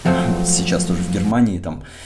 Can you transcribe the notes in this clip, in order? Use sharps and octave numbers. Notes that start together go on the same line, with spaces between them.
F3 F#3 A3 C4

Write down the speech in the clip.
вот сейчас тоже в Германии, там,